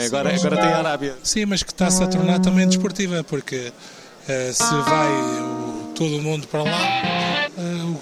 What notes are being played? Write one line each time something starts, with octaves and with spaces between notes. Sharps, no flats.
F3 F#3 C5
E4 C5 D#5 F#5 G#5 E6
F#3
A#3
D#4
G#3
E4 G5
F3 G#3
D4 D5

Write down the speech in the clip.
Sim, Agora, mas- agora tem a Arábia. Sim, mas que está-se a tornar também desportiva, porque eh, se vai o- todo mundo para lá, o- o-